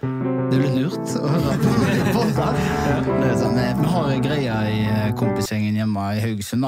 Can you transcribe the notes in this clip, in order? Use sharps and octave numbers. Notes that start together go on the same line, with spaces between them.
C3
F#3 C4
C3
F#3 C4
C3
E3 A3 E4 A4
C3
E3 A3 E4 A4
E1
E2 C3 F#3
E1
E2 C3 F#3
E1
D2 D3
E1
D2 D3
C3
G3 C4 E4
C3
G3 C4 E4
C2
B2 A3
C2
B2 A3
B1
B2 A3
B1
B2 A3
B2
G3 D4 G4